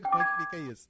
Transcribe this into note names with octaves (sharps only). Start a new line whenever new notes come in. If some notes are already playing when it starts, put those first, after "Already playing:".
G5
D6
G#6